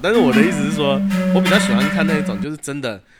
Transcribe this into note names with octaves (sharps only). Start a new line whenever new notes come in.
B3
A3
G3
G3
F#3
F#3
G3
G3
F#3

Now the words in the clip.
但是我的意思是说，我比较喜欢看那一种，就是真的